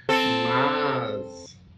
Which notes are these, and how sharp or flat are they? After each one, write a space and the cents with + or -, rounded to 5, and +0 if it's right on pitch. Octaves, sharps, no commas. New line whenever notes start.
C4 +0 A4 +0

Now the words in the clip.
Mas,